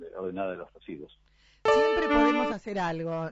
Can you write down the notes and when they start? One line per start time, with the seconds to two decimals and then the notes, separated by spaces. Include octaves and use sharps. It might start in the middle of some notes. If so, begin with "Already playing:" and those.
1.65 A4 D5
2.09 D4